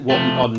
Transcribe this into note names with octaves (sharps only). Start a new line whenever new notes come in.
C3 F3 A3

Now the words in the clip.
What on?